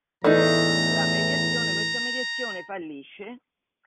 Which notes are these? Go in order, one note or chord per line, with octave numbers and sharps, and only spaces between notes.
E2 A2 E3 A3 D4 D#4 A#5